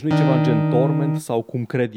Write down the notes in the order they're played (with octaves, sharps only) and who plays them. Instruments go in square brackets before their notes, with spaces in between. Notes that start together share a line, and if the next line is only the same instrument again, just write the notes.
[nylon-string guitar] D#3 D4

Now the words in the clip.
nu e ceva în gen Torment sau cum cred